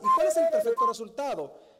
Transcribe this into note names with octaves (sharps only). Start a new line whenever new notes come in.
C6
D#5
E5
D#5
A#4
C6